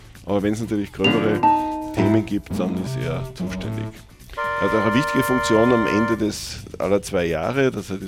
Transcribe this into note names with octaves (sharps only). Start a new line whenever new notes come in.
D3 F3 B3 F7
D#4 A5
G#2 F#3 E4
F#2 F#3 G#3 A#3
C3
G2 F#3
A2
A#4 D5 C6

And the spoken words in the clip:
Aber wenn es natürlich gröbere Themen gibt, dann ist er zuständig. Er hat auch eine wichtige Funktion am Ende des aller zwei Jahre, dass er die